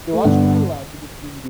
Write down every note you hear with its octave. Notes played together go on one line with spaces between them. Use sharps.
A3
G2 D3 B3